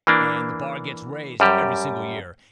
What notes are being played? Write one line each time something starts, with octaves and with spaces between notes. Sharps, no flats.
E3 A#3 D4
F#2 G3 G4